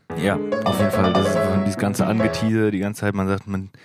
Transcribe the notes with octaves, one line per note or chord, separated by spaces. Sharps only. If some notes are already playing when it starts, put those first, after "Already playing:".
E2
D3 G#3
A2 C#5
D5
F#3
C#5 E5
A2 C#5 E5
D5
E3 G#3 D5
C#5 E5
G#2 C#5 E5
F#3
B2
F#3
E2 C#5 E5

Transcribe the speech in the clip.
Ja, auf jeden Fall. Das ist von dieses ganze Angetease, die ganze Zeit, man sagt, man